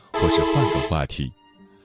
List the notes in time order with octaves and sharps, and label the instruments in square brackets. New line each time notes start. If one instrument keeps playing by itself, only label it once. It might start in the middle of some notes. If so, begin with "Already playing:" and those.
[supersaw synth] E4 G#4 A4 A5 B5 C6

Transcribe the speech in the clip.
或是换个话题，